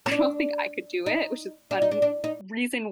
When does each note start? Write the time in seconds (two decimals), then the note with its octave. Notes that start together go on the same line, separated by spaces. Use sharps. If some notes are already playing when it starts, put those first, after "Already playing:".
0.06 C#4
0.11 D4
1.06 D#4
1.71 D4
1.82 D#4
1.91 D4
2.02 D4
2.24 D#4